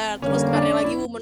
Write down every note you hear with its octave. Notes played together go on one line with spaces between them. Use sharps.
D3 G3 A#3 C#4
D4
E4